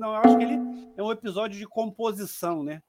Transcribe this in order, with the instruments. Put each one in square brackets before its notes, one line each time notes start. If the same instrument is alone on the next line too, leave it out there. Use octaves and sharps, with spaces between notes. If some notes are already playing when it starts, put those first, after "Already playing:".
[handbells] B3 C4 A4 F5